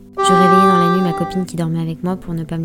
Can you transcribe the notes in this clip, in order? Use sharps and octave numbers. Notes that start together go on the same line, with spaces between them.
G4